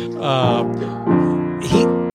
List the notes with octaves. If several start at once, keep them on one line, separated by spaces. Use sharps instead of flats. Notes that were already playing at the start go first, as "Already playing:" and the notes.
Already playing: A#2 F3 A#3 F4
A#1 A#2 G3
F2 D3 F3
F2 F3 A#3